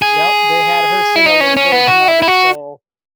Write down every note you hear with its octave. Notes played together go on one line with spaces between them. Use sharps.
G#4
E4
D#4
C#4
C#4
B3
F#4
E4
E4
F#4